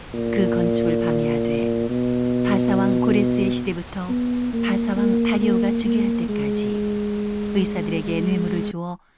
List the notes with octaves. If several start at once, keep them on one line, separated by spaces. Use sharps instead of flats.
A#2
B2
B3
A#3
A#3
A#3
A#3
G#3
G#3